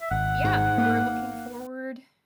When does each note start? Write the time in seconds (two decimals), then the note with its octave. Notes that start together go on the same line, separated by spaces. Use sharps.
0.02 E5
0.11 G#1 F#5
0.44 G#2
0.78 A#3